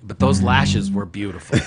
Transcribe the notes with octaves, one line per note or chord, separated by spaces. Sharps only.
F#2 G3
G1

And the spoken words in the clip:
But those lashes were beautiful.